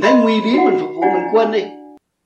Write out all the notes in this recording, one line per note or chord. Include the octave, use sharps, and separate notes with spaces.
D#5 B5 C6
F#4 F#5
D4 E4 D5 F#5 G#5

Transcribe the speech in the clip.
thấy nguy biến mình phục vụ, mình quên đi.